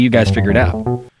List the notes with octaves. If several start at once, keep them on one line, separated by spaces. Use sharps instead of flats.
G2
G2
G2
E2
F2
A2
B2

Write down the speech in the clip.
You guys figure it out.